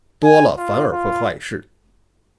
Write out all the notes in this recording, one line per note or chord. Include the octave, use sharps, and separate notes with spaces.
G#5
F4
F4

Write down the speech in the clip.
多了反而会坏事。